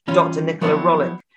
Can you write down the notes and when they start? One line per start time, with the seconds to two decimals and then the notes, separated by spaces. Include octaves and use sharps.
0.08 E3 G3 C#4 F4
0.61 F3 F#3 B3 C4 D4 E4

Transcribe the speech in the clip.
Dr. Nicola Rollock,